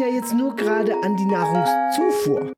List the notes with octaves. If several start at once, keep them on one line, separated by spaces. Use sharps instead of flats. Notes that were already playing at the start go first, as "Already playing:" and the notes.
Already playing: A#5
A#3
F4 G#4
C4 A#5
G#4 A#5
G#5
F5
C4 G#5
G#4
C4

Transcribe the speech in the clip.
ja jetzt nur gerade an die Nahrungszufuhr.